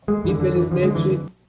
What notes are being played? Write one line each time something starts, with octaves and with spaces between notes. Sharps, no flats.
G#3
F2 D3 E3
D3
E3
F2 D3 F3
G#3
E3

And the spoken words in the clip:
infelizmente,